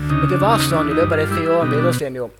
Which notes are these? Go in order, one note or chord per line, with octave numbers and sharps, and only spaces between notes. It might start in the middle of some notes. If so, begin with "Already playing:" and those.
Already playing: D2
C#3 D#4
D4
D#2
D#4
E3 D4
D#4
G2
F4
G3 E4
E4
B2 D#4
D4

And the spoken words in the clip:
Men det var sånn i løpet av de tre årene på idrettslinja.